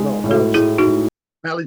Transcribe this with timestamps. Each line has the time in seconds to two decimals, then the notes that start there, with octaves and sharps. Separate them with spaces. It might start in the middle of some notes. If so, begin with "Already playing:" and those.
Already playing: G#3 D#4
0.24 A2
0.31 F#4 A4
0.54 A2 E4 G#4
0.78 D#4 F#4
0.86 A2